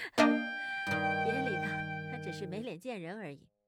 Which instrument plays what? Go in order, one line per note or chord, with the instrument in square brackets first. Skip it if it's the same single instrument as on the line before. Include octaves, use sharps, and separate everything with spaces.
[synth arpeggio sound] A#3 D4 D#5 [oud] F5 [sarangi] G5
[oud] G2 D#3